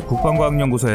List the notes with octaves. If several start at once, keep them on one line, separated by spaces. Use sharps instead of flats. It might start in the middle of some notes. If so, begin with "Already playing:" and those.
F#5
E5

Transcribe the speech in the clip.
국방과학연구소에